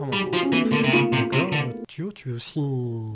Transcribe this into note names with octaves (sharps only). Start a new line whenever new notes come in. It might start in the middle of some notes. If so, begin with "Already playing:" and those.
Already playing: G#4
G3 G4
F#4
F3 F4
C#4
E3 B3
A3
D3 A#3
C3
C#3 F4
C3
C3
D3